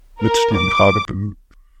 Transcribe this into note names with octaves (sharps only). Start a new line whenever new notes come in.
A#4
D6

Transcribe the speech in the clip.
Mit diesen Fragebögen.